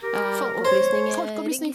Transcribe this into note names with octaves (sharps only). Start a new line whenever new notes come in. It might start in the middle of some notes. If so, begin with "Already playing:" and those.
G4 A#4
C5 C#5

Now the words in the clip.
Folkeopplysning folkeopplysning?